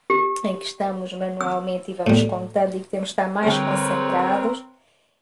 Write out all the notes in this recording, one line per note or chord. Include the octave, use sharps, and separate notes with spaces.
G4
E6
A2 G3
D3 G3 C4 G#4 A#4 B4 C#5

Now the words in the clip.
em que estamos manualmente e vamos contando e que temos de estar mais concentrados,